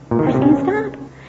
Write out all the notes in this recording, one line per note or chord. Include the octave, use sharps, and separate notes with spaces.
A#2
D#3
C4
C3
C#4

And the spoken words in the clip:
I just can't stop."